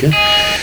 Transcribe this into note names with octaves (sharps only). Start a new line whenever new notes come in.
G#4 D#5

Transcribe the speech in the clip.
Hè.